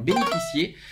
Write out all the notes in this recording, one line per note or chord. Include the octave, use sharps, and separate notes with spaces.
C5
G5
C#5
A#4
E5